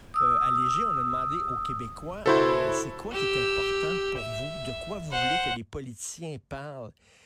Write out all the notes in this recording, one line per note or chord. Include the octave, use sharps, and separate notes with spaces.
D#6 E6
C#3 E4 F#4 A4 C5
G4 E6
E5
C5 F#5